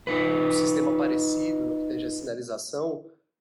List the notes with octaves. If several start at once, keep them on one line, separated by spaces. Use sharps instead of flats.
D#4 F4 B4